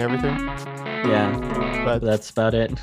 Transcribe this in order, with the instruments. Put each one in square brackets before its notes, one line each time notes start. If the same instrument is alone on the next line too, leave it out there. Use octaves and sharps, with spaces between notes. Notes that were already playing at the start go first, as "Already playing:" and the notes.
Already playing: [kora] E3
[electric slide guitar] B3
C#4
C#3
C#3
A3
[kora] B2 [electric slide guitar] C#4
[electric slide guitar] C#3
C#3
[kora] A2
B2
[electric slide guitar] A3